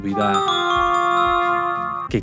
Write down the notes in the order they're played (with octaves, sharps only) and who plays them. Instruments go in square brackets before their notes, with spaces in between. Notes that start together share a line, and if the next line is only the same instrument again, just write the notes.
[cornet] G4
[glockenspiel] E6
D#6
[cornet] F4 [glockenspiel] D6
[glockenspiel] C#6
D#6
E6